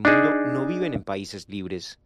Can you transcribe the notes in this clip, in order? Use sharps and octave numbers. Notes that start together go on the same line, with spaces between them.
D4 D#4 G#4